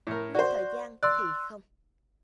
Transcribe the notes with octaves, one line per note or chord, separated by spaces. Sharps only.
A2 A#4
F#4 C5 D5
D5 C6 E6 F#6